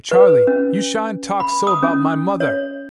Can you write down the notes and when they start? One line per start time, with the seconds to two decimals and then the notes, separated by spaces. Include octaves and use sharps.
0.11 B4
0.47 C#4
1.40 B5
1.67 D#6
1.83 C#4
2.40 C#5